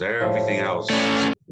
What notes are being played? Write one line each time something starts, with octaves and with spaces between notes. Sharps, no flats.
A2 F3 G3
A3 C#4 D4 A4 D5